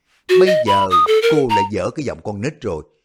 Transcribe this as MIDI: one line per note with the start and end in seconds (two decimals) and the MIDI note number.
0.29 0.46 66
0.46 0.62 75
0.67 0.85 83
0.91 1.07 87
1.07 1.21 69
1.22 1.39 70
1.50 1.63 82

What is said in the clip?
bây giờ cô lại dở cái giọng con nít rồi,